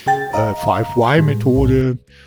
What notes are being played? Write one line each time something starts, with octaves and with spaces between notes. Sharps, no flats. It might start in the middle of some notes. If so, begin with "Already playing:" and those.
C#3 G#4 G5 A6
D#5 F5 A#5
A2 G3 G#3
A#1 A2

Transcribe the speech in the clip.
äh, 5Y-Methode,